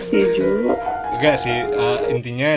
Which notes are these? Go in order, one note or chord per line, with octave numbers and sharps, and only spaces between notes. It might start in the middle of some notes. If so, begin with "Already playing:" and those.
Already playing: A#4
A#4
B4
F5
F#5
G#5
G#5
G#5
F5
G#4
G#4
G#4
A#4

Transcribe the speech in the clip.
sih, Ju? enggak sih eh, intinya